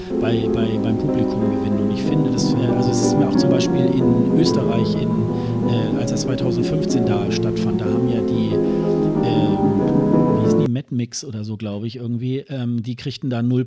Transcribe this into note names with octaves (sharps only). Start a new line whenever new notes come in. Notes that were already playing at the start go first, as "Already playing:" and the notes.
Already playing: F#3
A3 C4 F4 G#4
F#3
A3 C4 F4 G#4
G3
C4 D#4 F#4
G3
C4 D#4 F#4
G3
C4 E4 G#4
G3
C4 E4 G#4
C3
D#3 G3 B3 D4
C3
D#3 G3 B3 D4
A#2
G3 B3 D4 G4
A#2
G3 B3 D4 G4
C#3
F3 A#3 C#4 F#4
C#3
F3 A#3 C#4 F#4
C3
F3 G#3 B3
C3
F3 G#3 B3
A2
E3 G#3
A2
E3 G#3
A#2
G3 B3
A#2
G3 B3
D#3
G#3 C#4
D#3
G#3 C#4
F3
G#3 C#4 F#4
F3
G#3 C#4 F#4
A#2
F3 A3
A#2
F3 A3
F#3
A3 C4
F#3
A3 C4
E3
G#3 C4 F4 G#4
E3
G#3 C4 F4 G#4
D#3
G3 A#3 D4 G4
D#3
G3 A#3 D4 G4
C#3
E3 G#3 B3 D#4
C#3
E3 G#3 B3 D#4
A2
F3 A3 D4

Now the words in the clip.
bei, bei, beim Publikum gewinnen. Und ich finde, das, äh, also es ist mir auch zum Beispiel in Österreich, in, äh, als das 2015 da stattfand, da haben ja die, ähm, wie hießen die, Mad Mix oder so, glaube ich, irgendwie, ähm, die kriegten da null